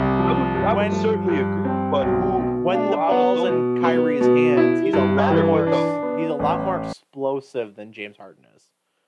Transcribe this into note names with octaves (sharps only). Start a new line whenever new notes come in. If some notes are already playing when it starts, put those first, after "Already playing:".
Already playing: C2 C3
F3
G2
F3
G2
C4
B1
B2
D4
B3
B2
B3
B2
E4
G2
E3
D4
B3
A1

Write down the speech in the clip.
I would I When- would certainly agree. But who when who the ball's in two- Kyrie's hands, he's a lot more without ex- the ball? he's a lot more explosive than James Harden is.